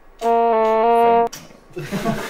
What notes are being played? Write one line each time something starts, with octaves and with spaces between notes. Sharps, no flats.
A#3
A3
A#3